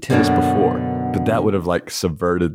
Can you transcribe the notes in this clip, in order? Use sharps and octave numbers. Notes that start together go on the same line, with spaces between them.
F#2 B2 D3 G#3 A#3 D4